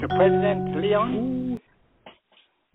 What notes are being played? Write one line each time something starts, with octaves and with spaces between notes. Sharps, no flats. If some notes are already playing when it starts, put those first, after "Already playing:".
Already playing: F2 C#3
F#3 F#4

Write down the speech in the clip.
Mr. President Leon,